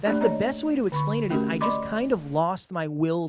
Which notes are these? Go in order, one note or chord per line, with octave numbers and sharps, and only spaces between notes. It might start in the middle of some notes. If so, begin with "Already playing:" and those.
A3 A#3 D4 G4 D5
C#5 D#5 A#5
D3 B5 C#6
A3 C#4 F#4 G4 A#4
D5 D#5 B5 C6 D6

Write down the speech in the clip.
That's the best way to explain it is I just kind of lost my will